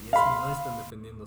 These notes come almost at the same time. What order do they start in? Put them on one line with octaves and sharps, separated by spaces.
F5 B5 C6